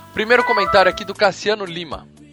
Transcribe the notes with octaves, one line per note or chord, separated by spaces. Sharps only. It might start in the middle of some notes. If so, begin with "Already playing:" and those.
B4
B5
D5
E5